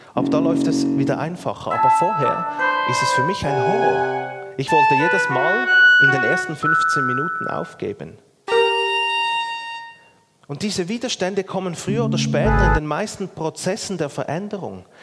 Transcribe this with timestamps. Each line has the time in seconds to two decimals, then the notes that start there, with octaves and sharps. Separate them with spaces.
0.16 F#1
1.71 E5 G#5 A5 E6
2.23 D4
2.59 B4 C5
3.44 C3 G4 D5 F#5 G#5
4.69 A5
5.00 B4
5.31 F#4
5.66 F#6
6.08 F#4
6.63 E6 F#6
8.48 G4 A#4 A#5
11.88 C#3 A3 C#4
12.45 G#1 G#4 A4 B4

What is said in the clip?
Ab da läuft es wieder einfacher. Aber vorher ist es für mich ein Horror. Ich wollte jedes Mal in den ersten 15 Minuten aufgeben. Und diese Widerstände kommen früher oder später in den meisten Prozessen der Veränderung.